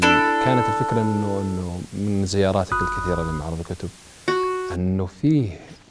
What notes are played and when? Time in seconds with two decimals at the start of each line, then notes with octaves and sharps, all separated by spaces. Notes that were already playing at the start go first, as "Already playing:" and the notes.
0.02 D4 E4 A4
2.71 G1 B5 D#6 F#6
4.28 F#4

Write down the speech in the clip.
كانت الفكرة أنه أنه من زياراتك الكثيرة لمعرض الكتب أنه فيه